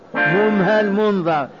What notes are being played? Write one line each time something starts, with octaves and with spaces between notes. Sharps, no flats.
A3 C4 D4 F4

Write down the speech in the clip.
ممهل منظر.